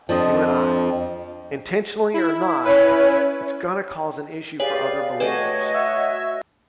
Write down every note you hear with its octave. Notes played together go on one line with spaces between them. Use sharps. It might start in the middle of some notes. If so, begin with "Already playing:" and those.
F2 F3 D4 D#5
E4
C#4 E4 B4 C#5
G4 G#4 B4 C#5 D5 F5
A3 F#4 B4 C#5 D#5 G5 G#5
E5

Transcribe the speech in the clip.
you and I, intentionally or not, it's going to cause an issue for other believers.